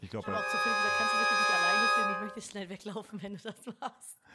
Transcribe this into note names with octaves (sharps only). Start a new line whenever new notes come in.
G3 G#4 C5 D5 G#5 D#6